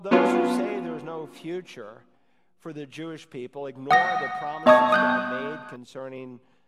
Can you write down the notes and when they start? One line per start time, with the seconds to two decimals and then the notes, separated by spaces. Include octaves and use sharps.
0.11 F#3 B3 C#4 D4 F4
3.91 F#5 D#6 A#6
4.66 B3 D#5 A5 C#6 D#6 G#6
4.92 D#6 F#6 G6